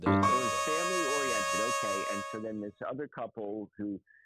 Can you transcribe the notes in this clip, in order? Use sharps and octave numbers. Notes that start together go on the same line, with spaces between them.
G2
C#5 D#5 C#6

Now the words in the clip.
That it was family oriented. Yeah. Okay, and so then this other couple who